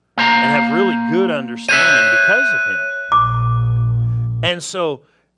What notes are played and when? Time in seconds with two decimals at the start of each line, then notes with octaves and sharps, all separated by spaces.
0.18 A#3 C5 A#5
1.69 C5 C#5 E5 F#6 D#7
3.12 A#1 D6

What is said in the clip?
and have really good understanding because of him. And so,